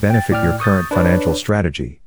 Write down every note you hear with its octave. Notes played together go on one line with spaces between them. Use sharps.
G5 A6
A2 D5 G5 F6
C#6 D#6 G6 A6
D4 B4 C#5 D5